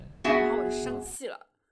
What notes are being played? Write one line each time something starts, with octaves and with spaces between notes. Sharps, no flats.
B3 F#4 G#4 E5 F#5